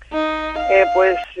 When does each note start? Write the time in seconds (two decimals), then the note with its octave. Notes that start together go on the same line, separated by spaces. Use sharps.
0.13 D#4
0.58 F5